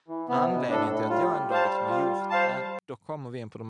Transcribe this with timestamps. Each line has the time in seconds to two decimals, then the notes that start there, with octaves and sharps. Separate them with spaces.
0.08 E3
0.29 C3 B3
0.49 B2
0.69 A2 D4 A4
0.89 A2
1.09 G3 F4
1.50 C5 F5 A5
1.89 F4
2.30 C5 F5 A5